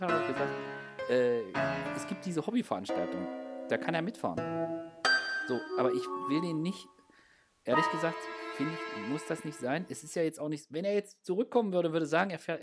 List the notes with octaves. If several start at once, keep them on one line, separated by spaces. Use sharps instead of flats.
A2 F4 E5 E6 F#6
C#3 G#3
C5
E2 C#3 G#3 E5
D4
C4 E4 C5 C#5 D#5 F#5
E3
G6
D#4
F#4 D#6
C#4 A5 C#6
E4 F4 A4 D#5 A#5 B5